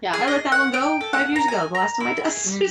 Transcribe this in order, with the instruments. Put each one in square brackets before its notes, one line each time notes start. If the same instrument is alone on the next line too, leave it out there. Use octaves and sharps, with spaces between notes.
[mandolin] G#4
D#5
F#5
G5
A4
F#5
A#5
G#5
A#5
E4
G#4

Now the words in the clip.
Yeah. I let that one go five years ago. The last time I dusted.